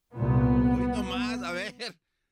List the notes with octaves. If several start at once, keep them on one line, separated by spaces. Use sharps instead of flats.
C2 A#2 B3